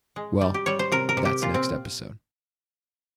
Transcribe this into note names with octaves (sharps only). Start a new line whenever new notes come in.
G#3
G3
G4
G3 C#5
C5
C3 A#4
A#4
C3
G4
A#2 F4
C4